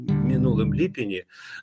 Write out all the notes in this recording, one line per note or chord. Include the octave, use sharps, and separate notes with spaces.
D#1 D3 G3